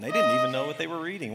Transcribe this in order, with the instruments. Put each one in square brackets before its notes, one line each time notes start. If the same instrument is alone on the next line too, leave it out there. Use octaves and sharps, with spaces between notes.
[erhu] D#5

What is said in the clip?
They didn't even know what they were reading.